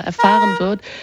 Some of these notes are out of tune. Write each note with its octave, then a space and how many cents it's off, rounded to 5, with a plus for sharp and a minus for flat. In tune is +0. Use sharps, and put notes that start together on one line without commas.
A#4 +25 A#5 +30